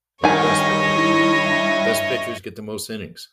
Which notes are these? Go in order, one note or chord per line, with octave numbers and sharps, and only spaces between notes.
G2 D#3 C#5 D#5 G#5
E4
E5